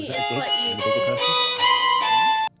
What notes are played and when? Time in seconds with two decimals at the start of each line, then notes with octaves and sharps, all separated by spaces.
0.12 G#4 F5
0.48 F#6
0.79 C#5 C#6
1.17 B4 D#6
1.58 B5 C6
2.01 A5